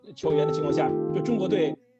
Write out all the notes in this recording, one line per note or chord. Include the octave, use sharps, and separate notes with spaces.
G4
D#3 A4
C4
F4
D#4 G4
A3 F4
D#3
C4
D#4